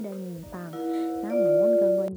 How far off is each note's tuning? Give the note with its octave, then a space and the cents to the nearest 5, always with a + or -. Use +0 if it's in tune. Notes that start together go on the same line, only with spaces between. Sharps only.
E4 +0 A#4 +40 F#5 -40
F4 +0 D5 +0